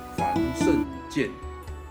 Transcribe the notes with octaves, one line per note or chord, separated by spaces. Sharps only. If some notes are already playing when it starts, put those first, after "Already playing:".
G#5
E4
D4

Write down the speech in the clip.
凡圣见，